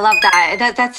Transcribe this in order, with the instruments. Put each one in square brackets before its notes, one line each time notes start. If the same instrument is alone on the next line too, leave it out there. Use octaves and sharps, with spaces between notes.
[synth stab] D#7
G#6
C7